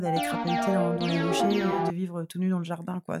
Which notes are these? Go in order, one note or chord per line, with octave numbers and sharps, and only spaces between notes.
G5
D4 F5
A#3
A#3 G5
E5
D5
F4
A#3
C#4 E4
A4
G4
A#3 F4
A#3
G3
E3 G4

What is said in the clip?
d'aller crapahuter dans, dans les rochers et de vivre tout nu dans le jardin, quoi.